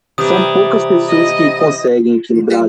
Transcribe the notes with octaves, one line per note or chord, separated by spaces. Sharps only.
C3 E3 G3 D#6
D#5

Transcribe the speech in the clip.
são poucas pessoas que conseguem aqui no Brasil.